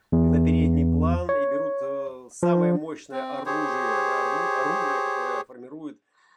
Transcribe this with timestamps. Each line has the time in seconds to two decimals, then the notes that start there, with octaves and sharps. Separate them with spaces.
0.12 E2
1.29 C#5
2.43 F3
3.12 C4
3.46 G4 G#4 C5 C#5